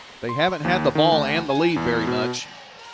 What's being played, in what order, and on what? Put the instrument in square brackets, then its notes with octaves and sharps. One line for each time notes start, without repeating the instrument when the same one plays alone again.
[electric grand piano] C6
D#2
D#3
D2
G#5
E2
B2